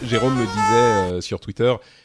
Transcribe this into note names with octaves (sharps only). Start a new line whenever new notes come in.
E5
C4
F#4
A#4
A4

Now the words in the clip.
Jérôme me disait sur Twitter